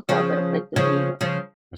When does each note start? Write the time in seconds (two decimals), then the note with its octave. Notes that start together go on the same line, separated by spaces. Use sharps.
0.09 C#3 F3
0.76 C#3 F3
1.21 C#3 F3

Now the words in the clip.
estaba perfecto en mi hígado. O